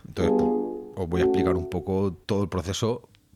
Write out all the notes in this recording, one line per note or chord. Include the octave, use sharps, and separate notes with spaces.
G3 B3 D4 F4 G#4
A3 C#4 F#4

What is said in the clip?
Entonces, pues, os voy a explicar un poco todo el proceso